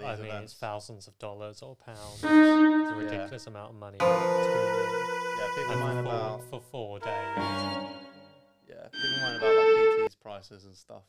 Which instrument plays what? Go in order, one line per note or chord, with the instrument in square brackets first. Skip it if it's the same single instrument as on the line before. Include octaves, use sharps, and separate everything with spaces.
[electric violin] D#4
[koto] F3 [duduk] A#4 [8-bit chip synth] B4
[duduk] B2
[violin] E4 [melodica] A#4
[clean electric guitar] G2 [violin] C#4 F6
[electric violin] G6
A4